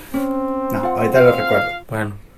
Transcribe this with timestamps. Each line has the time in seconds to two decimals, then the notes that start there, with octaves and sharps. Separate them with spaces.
0.14 C4 C#4
0.83 F4 F#5
1.15 F5